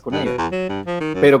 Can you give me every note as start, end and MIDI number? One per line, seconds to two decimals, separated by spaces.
0.12 0.22 43
0.25 0.33 47
0.38 0.47 40
0.52 0.68 54
0.69 0.80 43
0.86 1.00 53
1.00 1.14 51
1.14 1.23 42